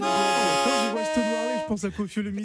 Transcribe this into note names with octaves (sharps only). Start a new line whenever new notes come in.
C#4 F4 G#4
D#4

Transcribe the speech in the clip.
Non, de, de... quand je vois Stone Warley, je pense à Kofi Olomide.